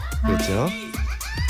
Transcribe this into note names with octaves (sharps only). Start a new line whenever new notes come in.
A3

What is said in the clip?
그렇죠.